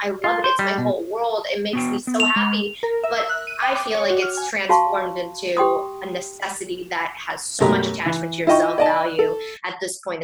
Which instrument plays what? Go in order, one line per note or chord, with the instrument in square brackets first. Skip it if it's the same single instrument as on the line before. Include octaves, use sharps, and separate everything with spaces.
[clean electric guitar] F4
C5
G3
B2
[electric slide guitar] B3 F#4 G5
B3
[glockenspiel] F7
[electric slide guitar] G#3
[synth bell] A#4
E5
E6
F#6
D#7
G5
D6
C#5
F#4
F6
G#5
[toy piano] F#4 F5 A5 C6 C#6
G4 G5 C6 D#6
[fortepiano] F#2 B2 A3 G4 A#5
E3
E4 F4 D#5 G5 C#6
D5 D#5 A5
A4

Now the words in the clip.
I love it. It's my whole world. It makes me so happy. But I feel like it's transformed into a necessity that has so much attachment to your self value at this point.